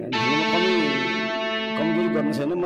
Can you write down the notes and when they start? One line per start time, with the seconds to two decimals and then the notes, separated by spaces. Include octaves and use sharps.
0.14 A3 A4